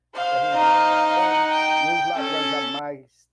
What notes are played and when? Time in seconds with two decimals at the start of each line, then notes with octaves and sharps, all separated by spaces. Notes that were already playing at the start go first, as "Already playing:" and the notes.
0.15 C5 F5
0.55 D#4
1.17 F#5
1.51 G5
2.16 C#4 A4